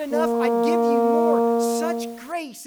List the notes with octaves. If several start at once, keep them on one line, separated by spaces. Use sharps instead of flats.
A#3